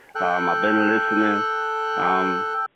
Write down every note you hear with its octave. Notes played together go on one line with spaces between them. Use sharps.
A4 G5 F#6